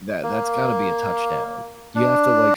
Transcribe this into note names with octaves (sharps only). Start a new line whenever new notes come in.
A#3
D4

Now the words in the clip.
that that's got to be a touchdown. You have to like